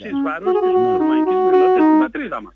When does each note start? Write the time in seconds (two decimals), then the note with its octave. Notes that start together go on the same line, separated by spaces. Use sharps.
0.11 C#4
0.46 F#4
0.54 G#4
0.62 F#4
0.73 F#4
0.99 D#4
1.26 F#4
1.52 F#4
1.79 D#4